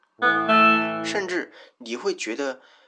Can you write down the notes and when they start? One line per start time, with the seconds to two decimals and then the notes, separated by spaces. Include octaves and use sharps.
0.21 A2 E3 B3
0.49 A3